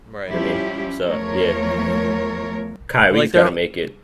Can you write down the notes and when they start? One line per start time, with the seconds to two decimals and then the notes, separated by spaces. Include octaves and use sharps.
0.29 F3 G3 C#4 E4 G4
1.07 E2 F3 A3 A#4 C#5